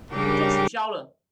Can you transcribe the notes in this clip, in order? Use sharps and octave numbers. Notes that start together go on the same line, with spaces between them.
C#3 G3 D4 G4 A#4